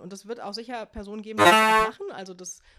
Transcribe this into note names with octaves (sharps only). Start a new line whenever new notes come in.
G#2
F3
A3